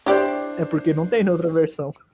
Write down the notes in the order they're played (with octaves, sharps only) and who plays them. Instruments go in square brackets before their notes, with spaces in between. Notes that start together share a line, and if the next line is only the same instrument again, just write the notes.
[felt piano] D4 C5 [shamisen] E4 G4 D5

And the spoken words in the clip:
É porque não tem na outra versão.